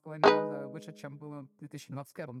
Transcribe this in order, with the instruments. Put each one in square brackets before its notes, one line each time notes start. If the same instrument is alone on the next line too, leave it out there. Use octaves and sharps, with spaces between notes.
[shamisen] G#3 D#4 B4